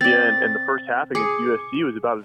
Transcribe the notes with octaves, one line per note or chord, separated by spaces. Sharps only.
C4 D5 A6
G#4 D6 C#7